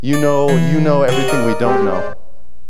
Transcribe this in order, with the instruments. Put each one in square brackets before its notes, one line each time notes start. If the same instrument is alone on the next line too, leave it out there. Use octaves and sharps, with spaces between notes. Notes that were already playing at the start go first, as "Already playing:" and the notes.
[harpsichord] D5
E3
[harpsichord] C3 F#4 [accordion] C4
[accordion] A#4 D5 [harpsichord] D#5
[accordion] G#3 C4 G4
G#3 C5 D5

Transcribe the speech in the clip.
You know, you know everything we don't know.